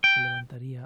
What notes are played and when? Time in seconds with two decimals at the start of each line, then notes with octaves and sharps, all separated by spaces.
0.04 G5